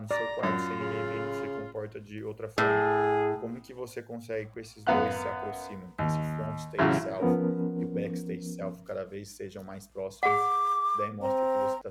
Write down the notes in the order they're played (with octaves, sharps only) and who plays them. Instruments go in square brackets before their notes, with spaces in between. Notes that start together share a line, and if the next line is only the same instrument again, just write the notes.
[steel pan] D5 [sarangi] A#5
[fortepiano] F#2 [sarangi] F4
[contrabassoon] C#3
[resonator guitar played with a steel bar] A2 [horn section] G#4
[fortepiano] F#2 B3 F5 F#5 F#6
D#2
A1 C#3 F#3 E4
[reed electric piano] F3 B3 C#4 A#4
[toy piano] G#4 F#5 [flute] D6
[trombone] C4 [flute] A#5